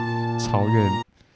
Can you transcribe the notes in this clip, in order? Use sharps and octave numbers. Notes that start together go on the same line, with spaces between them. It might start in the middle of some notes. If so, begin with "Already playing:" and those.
Already playing: A#2 A#3 A5
A#5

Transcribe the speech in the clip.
超越。